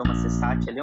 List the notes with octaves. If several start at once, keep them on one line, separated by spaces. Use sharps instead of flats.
A#1